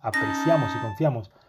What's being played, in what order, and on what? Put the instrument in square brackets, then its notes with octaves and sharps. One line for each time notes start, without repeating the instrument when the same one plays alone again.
[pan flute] C#4 [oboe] D#4 [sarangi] A5 [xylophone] A#6